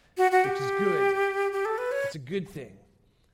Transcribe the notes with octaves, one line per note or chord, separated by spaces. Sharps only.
F#4
F#4
G4
G4
A4
B4
C#5